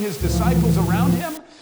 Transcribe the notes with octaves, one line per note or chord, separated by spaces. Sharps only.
C#2 A2 E3 F3